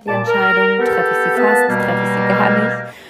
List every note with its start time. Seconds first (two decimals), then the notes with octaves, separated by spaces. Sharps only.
0.08 A#2 A5 D6
0.27 A#4
0.79 B3 G4 A4
1.36 A#3 B3 B4 A5
1.68 B2 G3 A#3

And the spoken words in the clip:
die Entscheidung, treffe ich sie fast, treffe ich sie gar nicht.